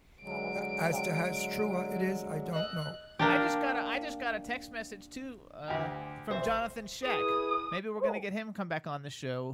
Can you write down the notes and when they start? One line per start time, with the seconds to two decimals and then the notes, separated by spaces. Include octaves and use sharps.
0.22 D3 F#3 G#3 D7
2.53 D#5 E6 F#6
3.19 A#3 D4 G4
5.68 D2 G4 G#5
6.30 B1 C5 E5
7.04 E4 G#4 B4 D#6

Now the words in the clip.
Oh, well, As to how true it is, I don't know. I just got a I just got a text message too uh, from Johnathon Schaech. Maybe we're gonna get him come back on the show.